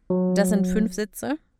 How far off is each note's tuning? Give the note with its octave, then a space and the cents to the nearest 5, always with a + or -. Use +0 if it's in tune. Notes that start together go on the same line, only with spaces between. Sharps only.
F#3 -20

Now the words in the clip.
das sind fünf Sitze.